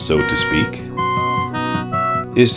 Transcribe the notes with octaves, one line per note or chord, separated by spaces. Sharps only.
A#4
C6
D#4
E5